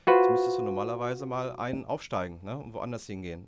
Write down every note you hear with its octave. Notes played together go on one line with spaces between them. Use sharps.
F4 F#4 B4 C5